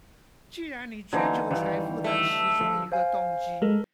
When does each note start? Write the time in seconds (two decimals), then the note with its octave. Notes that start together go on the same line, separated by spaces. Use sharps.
1.13 D3 E3 F#3 A#3 C#4 D#4
1.51 G2 D#3 E3 G3
2.04 A3
2.61 F3
2.92 C5 F5 G#5
3.62 G#3 A4 A#4